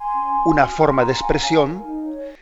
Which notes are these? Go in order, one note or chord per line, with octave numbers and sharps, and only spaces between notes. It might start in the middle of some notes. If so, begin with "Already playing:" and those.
Already playing: G#5 C6
C#4
C#4
F#4 F6
D#6
C#4 C#6
C6
C#4 F#5 A#5
C#4 F5 G#5
C#5 F5 G#5
A#4
D#4
C#5